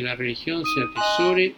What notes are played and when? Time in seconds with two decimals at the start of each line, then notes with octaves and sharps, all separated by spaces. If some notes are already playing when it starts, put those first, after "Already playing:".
0.63 D#4 D#6 D#7
0.96 D#5 G#5 C6 F#6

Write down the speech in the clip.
la religión se atesore